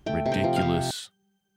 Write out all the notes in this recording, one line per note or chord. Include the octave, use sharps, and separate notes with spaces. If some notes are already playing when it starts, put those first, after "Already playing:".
A3 G5
C3
G5
F3
F5
C3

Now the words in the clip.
ridiculous,